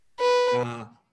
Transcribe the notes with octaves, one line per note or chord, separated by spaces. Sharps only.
B4